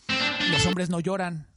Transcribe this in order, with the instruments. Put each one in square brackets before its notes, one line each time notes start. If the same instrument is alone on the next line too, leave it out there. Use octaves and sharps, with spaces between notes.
[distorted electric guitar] C4
D4
D4
A4